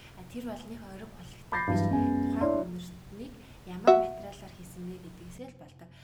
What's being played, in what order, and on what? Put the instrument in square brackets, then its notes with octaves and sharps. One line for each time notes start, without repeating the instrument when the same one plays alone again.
[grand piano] B5 D6 G6 A6 A#6 C7
G2 E3 F#3
F#2 G#3 B3 G#5
D4 E4 C#5 D5 E5 C6
[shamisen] F#4 E5